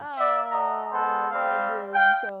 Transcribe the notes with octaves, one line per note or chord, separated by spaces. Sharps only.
D5 E5
F#4 D#5 A#5
B3 A4 C5
G3 C4 F5
F5 G5